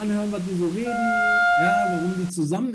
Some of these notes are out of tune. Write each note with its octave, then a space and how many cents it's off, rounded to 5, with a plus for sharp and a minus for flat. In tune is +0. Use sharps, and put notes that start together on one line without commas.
F5 +15